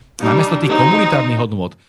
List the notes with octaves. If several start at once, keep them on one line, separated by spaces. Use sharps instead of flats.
G3 D4 D#4
F#3 C4 D#4